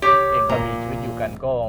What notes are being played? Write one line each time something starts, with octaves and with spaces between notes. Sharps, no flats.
G4 C#5
A#2 A#5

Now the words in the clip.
เองก็มีชีวิตอยู่กันก็